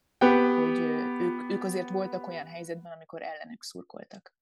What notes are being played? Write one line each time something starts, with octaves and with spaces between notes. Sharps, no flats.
B3 G4 F#5 G5